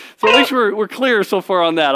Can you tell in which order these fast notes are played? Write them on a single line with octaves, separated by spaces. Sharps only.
A#5 C5 B4 F5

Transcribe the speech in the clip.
So at least we're, we're clear so far on that.